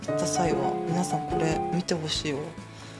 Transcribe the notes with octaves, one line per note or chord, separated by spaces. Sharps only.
D3 D#5
F#5
F3 G#3
F#5
D3 G5
F#5
F3 G#3 F#5
G5